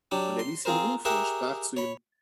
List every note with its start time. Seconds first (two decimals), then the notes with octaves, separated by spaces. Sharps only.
0.11 F#3 D4 G4
0.39 C6
0.65 C4 F4 G#4 A#4 C5
1.05 G4 G#4 A#4 E5 F#5 G5
1.77 C#5 B5